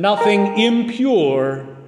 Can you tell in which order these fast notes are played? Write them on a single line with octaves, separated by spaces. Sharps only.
A#5 A#4 G5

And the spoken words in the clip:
nothing impure